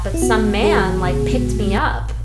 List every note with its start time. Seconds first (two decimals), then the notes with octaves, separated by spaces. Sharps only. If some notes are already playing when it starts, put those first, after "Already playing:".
0.14 E4
0.22 B3 F#4
0.49 G#3
0.63 G#4
0.76 E3
1.04 C#3
1.32 B3
1.60 G#3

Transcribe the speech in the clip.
But some man, like, picked me up.